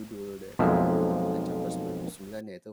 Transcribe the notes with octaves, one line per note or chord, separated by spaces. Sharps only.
B1 F2 F3 G#3 A#3 E5